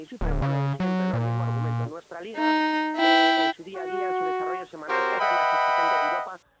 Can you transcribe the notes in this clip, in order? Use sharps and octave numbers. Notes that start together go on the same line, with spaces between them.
D1
C#3
F#3
A#2
D#4
E4 G5
F#4
C4 F#4 G4 A#4 C5 C#5
B4 D#5 E5 F#5 G5 B5